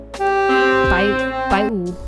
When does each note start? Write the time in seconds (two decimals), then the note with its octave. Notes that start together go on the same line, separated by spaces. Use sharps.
0.20 G4
0.50 C4
1.28 C4